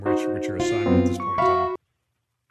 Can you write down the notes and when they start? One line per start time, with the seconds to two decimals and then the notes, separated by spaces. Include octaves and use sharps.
0.06 D#4 F#4 C5
0.60 F4
0.86 F#2 B3 C4
1.20 C#6
1.38 F#4 E5 F5 B5 C#6